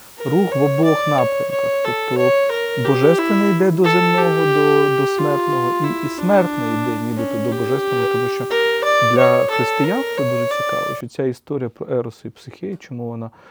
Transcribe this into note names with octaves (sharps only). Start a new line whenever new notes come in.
A#4
C#5
D5
C#5
C#5
A4
C#5
A#4
G4
E4
A4
G4
F4
E4
D4
C#4
G4
A#4
D5
C#5
A4
A#4
C#5
D5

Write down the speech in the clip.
рух в обох напрямках. Тобто Божественне йде до земного, до до смертного, і і смертне йде нібито до божественного, тому що для християнства дуже цікаво, що ця історія про Еросу і Психею, чому вона